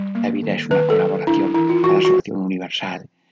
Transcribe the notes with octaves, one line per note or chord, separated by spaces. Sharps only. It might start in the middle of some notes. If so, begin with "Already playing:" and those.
Already playing: G3
A#3
D#3
D#3 B4
A4
F#3
D4 E4
E3 E4
F4
E3 F#4
F#4